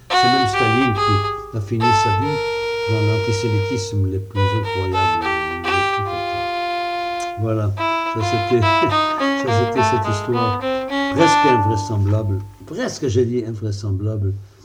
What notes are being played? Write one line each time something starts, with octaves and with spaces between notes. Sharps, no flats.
F#4
G4
G#4
A4
A#4
B4
A#4
A4
G4
G4
F4
E4
F4
E4
D#4
C#4
A#3
A3
G#3
B3
C4
C#4
D4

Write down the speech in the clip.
C'est même Staline qui a fini sa vie dans l'antisémitisme le plus incroyable, le, plus total. Voilà, ça c'était, ça c'était cette histoire presque invraisemblable, presque j'ai dit invraisemblable,